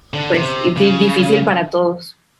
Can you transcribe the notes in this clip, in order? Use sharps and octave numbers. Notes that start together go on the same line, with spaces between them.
D3
C3
C#3